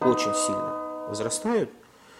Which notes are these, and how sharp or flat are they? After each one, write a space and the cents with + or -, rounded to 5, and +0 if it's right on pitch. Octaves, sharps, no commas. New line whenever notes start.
B3 +0 D#4 +0 B4 +35